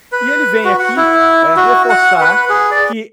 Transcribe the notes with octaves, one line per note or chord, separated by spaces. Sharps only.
B4
F#4
F#5
E4
F#4
F#5
B4
G#4
D5